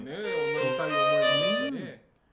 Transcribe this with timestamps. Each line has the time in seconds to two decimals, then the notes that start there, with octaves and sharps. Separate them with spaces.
0.25 A#4
0.57 C5
0.89 D#5
1.22 D5